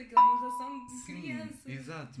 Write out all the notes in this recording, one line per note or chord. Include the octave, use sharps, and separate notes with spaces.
B5 E6